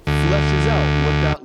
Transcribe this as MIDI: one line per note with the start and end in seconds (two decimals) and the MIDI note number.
0.07 1.33 38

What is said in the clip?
fleshes out what that